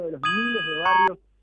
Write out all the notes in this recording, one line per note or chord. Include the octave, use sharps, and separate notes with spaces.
D#6 G#6 D#7 F#7
A#5 C#6 G#6 C#7